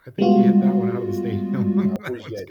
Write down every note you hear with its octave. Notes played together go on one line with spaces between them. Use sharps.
G3 G#3 B3 F4 F#4